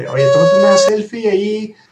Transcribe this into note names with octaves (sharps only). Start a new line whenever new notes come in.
D5
C#5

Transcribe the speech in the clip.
Oye, tómate una selfie ahí,